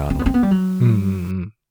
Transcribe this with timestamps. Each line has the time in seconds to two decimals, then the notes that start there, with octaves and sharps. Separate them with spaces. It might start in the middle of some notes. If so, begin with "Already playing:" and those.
0.10 C4
0.19 B3
0.26 C4
0.34 B3
0.43 G3
0.51 F#3